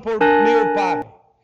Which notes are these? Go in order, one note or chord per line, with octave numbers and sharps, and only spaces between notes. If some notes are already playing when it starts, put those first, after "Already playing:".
D4 A#4 G#5 A5 F#6 A#6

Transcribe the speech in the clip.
por meu Pai,